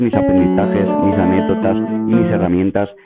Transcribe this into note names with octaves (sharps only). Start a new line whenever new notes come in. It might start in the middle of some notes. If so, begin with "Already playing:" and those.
C#4
F#3
A3
D4
A3
A3
A2
A2
F3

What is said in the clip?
mis aprendizajes, mis anécdotas y mis herramientas